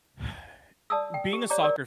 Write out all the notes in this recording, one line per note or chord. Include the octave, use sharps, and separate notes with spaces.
D5 A5 D#6 E6
G5
G4
C#5 D5 A#5 D6
A#4 D5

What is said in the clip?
being a soccer